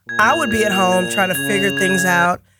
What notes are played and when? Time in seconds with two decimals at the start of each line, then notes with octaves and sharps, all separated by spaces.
0.09 A#2 G#6
0.30 F7
0.51 G#6
0.72 F7
0.92 G#6
1.13 F7
1.34 C#3 G#6
1.56 F7
1.77 G#6
1.98 G#6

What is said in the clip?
I would be at home trying to figure things out.